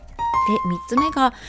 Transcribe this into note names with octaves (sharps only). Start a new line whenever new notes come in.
A#5
C6
C#6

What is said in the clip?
で3つ目が